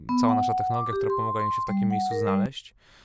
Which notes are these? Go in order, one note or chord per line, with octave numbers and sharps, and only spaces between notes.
B3
F#5
D6
G4
C6
C6
G3
F#5
A#4
G3